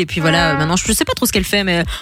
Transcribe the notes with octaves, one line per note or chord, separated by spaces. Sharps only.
C#4